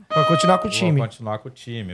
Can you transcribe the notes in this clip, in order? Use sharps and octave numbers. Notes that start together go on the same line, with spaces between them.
D#5